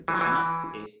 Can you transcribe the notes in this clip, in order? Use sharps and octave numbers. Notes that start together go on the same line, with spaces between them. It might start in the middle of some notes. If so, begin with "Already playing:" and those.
E3
F#3
E3